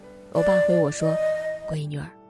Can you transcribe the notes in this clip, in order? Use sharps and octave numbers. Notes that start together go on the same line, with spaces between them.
D5
D#5